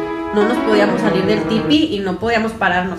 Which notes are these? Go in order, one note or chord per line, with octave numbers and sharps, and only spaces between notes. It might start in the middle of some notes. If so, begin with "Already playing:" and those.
Already playing: E4 G#4
D#4 F#4
C#4 E4
B3 D#4
D#3 F#3
E3
E3
D#3
E3
D#3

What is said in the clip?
No nos podíamos salir del tipi y no podíamos pararnos.